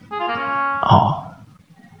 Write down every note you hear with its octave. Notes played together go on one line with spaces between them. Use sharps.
G#4
F4
A#3
C#4